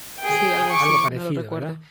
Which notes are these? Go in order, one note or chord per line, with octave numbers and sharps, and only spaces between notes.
G#4 G5
C#6 D6